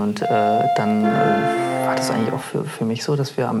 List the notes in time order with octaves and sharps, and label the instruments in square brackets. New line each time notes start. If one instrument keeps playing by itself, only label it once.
[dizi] F5
[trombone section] C#3 A3 F4 [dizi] F5
[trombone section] C3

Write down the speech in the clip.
Und äh, dann äh, war das eigentlich auch für, für mich so, dass wir am